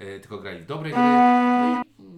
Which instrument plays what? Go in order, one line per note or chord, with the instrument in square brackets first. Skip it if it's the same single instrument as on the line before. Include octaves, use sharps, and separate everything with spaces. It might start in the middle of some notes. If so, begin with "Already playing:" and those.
[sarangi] B3 [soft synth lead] F#5